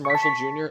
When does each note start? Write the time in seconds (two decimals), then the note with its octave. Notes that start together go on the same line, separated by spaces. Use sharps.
0.05 C#6
0.10 B6
0.15 A5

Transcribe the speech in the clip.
Marshall Jr.